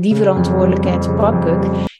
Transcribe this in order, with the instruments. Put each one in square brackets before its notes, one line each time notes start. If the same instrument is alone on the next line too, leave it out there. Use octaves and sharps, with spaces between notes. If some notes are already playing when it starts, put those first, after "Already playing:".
[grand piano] C#3
F2
G3
F2
C#3
F2
G3